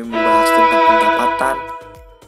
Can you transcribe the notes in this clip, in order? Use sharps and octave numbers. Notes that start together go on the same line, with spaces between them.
E4 B4